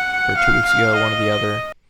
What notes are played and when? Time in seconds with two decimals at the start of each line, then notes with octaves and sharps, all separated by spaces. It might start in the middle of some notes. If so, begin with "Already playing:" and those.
Already playing: F#5
0.37 F5
0.66 F5
0.95 D#5